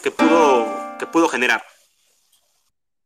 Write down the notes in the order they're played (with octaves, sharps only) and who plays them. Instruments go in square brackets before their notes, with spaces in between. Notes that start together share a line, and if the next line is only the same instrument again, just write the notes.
[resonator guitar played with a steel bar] A#3 C4 D4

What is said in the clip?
que pudo, que pudo generar.